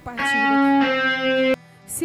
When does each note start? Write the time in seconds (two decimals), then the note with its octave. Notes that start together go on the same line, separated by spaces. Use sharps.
0.19 C#4
0.82 C4